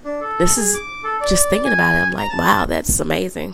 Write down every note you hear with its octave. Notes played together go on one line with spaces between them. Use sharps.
D4
A4
G#4
D6
A4
D5
G#5
A#5
A5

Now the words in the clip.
this is just thinking about it. I'm like, wow, that's amazing.